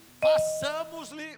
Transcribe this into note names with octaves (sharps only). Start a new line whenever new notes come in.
D#5